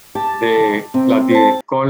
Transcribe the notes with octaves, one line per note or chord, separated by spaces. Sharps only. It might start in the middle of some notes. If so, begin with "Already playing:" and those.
G4 A5
C3 C4
C5 A5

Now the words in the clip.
de con